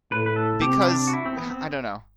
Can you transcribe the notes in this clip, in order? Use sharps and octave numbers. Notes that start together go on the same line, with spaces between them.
A2 B4
B4
A4
C3 G4
E4
D4
F#4
E4
C4
B3
C4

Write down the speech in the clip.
Because I don't know.